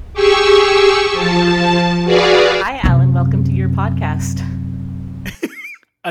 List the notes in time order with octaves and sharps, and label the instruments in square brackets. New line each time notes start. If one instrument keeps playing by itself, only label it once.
[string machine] G4 G#4 C#6 E6
F3 A5
F#4 G#4 B4 D5 F5
[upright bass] F#2 C3